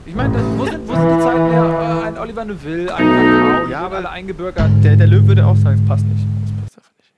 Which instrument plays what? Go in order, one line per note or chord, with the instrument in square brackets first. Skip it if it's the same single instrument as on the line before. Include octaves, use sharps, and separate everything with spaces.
[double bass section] A1
E3
[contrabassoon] B1 [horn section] A3 D#4
[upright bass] G#2 D3